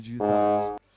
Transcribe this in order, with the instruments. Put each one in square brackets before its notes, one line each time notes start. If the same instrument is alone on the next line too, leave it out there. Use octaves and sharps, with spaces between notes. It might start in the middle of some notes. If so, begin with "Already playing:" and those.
[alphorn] G#2